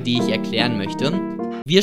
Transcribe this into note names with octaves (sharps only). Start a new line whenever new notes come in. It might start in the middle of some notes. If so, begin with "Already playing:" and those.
Already playing: E3
F4
G3 A#3 E4
E3 D4
D#4
G3 A#3
E4
A#3 F4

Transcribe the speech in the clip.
die ich erklären möchte. Wir